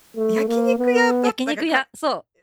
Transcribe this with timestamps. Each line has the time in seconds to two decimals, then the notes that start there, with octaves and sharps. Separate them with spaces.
0.17 A3
0.48 A#3
0.78 B3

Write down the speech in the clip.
焼肉屋だった焼肉屋そう